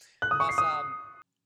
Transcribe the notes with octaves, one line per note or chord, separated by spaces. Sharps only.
F#6
D#6
C#6
C7
D#6